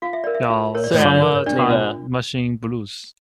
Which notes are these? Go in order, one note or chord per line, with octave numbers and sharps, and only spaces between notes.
F4 F5
E5
A#4 D5
E5
F4
A#4 C#5
D5
C#5
F4
A#4
C#5
D4 D5
F4